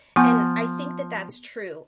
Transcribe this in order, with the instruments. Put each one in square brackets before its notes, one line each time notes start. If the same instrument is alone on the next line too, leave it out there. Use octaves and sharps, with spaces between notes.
[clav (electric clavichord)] F3 [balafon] B3 G#5 C#6